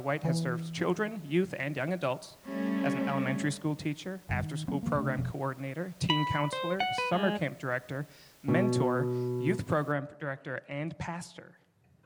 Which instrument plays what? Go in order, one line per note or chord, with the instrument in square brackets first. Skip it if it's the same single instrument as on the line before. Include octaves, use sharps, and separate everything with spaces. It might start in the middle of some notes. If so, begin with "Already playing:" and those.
[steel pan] E3
[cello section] G3 A3 C#4
[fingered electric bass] G#1 F#2 D3 G3
D#3
F#3 A#3 C4 C#4
A#3
C#3 G#3 A3 D4
F1 B2 F3
[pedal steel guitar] B5
C5
F#5
B4
G#3
[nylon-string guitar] B2